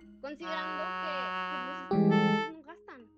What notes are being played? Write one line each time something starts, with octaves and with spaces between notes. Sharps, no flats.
F#3
E3 G3 G#3 G4
A4